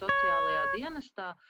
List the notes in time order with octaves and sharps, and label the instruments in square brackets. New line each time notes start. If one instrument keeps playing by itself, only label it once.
[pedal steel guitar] C#5